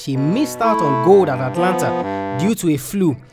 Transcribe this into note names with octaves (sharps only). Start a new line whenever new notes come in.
B2
A3 E4
G2
F3 B3
G2